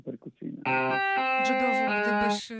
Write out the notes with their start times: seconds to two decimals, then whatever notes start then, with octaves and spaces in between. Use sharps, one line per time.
0.66 C3
0.91 G4
1.17 C4
1.88 G#3